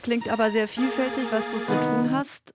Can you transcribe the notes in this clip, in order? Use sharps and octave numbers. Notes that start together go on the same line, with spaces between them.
A#5
A#3 G#4 A6
C2 D#3 B3 D#4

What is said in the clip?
Klingt aber sehr vielfältig, was du zu tun hast.